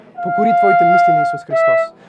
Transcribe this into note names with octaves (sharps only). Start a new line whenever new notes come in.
F5
E5